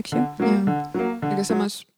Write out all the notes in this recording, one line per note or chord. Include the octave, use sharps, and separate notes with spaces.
D3
F#3 A#3
D3
F#3 A#3
D3
F#3